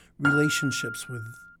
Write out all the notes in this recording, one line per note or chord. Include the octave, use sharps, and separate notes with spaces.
F6